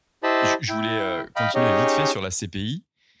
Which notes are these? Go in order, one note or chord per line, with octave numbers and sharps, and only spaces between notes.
E4 G4 C5 D#5 A5 B5
E4 G5
D#5 F5 G5 B5
C#4 D#4 G4 G#4 C#5 D#5